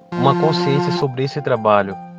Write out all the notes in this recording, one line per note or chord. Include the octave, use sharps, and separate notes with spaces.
F3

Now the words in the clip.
uma consciência sobre esse trabalho